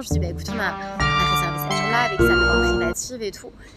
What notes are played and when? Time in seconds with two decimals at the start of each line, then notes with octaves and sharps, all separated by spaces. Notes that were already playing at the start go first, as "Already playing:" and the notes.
0.11 E2 D3
0.48 G3
1.00 B1 D3 D6 F6 A#6
1.69 G3 E5 C6 C#7
2.19 B1 A#2 F6
2.53 A#3